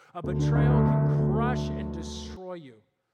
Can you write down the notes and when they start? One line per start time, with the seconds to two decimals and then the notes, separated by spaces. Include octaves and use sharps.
0.24 D2
0.39 D3
0.55 D2
0.71 A3
0.87 D2
1.02 D3
1.19 D2
1.35 A3